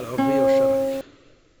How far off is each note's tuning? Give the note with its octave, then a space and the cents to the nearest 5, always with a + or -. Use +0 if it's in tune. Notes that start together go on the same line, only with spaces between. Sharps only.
C#4 -45